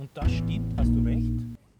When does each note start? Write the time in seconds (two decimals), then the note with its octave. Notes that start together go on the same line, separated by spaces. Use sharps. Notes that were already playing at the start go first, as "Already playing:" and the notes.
0.22 A1 E2
0.78 A#1 D#4